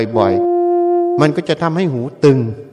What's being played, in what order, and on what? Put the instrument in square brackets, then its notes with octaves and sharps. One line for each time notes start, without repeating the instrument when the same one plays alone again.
[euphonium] F4